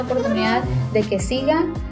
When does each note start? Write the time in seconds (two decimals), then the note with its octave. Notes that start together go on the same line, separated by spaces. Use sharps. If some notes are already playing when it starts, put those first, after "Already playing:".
0.17 A#4
0.23 C#5
0.29 D5
0.35 F#4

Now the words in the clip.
oportunidad de que siga